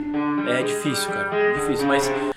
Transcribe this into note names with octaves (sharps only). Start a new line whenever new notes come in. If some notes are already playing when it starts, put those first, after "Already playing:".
Already playing: D4
D3
G3
G#3
G3
G3
G#3
D3
C#3 C#4
D4
C3
D4